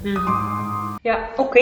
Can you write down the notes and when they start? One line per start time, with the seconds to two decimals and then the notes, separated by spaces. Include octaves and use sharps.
0.16 D#6
0.27 G#2 C6 D6
0.59 G#2